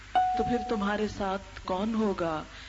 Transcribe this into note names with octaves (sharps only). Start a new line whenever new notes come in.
F#5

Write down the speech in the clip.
تو پھر تمہارے ساتھ کون ہوگا؟